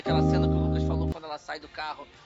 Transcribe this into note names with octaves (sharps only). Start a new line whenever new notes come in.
D#2 D#3 C4 G4 D#5